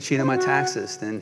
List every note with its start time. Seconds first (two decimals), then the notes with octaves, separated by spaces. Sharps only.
0.17 E4
0.22 C5
0.28 C4
0.33 F#4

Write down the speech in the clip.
cheat on my taxes, then